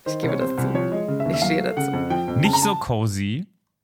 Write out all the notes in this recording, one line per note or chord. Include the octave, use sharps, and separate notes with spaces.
D#3 C5
C2
C#5
C3 C5
C2
F3 C#5
G#3
C#3
E5
D#2
E5
F#3 F5
A3
C#3 F#5
F2
F3 G5
F2
C#3 A5
A#5
A5